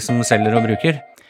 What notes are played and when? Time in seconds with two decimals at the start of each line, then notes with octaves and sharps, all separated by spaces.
0.09 D#5 F5
0.32 F5
0.44 F#5
0.55 D#5 F5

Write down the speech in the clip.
som selger og bruker.